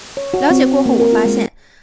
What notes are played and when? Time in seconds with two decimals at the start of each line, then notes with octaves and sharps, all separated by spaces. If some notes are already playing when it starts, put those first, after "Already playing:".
0.17 C#5
0.34 F#4
0.50 C4
0.86 A#3
1.00 A#4
1.12 F4
1.26 G#3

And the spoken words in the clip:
了解过后，我发现